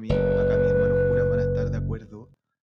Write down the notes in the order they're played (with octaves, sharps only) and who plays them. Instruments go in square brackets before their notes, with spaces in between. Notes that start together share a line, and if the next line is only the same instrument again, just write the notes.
[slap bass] F#1 [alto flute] B4